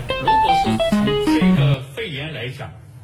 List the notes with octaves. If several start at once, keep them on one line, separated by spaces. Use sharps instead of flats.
C5
A5
G5
A2
E5
G#3
G#4
D#4
F#3
C#3